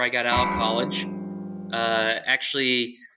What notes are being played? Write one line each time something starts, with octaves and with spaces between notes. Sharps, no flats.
G2 F3 B5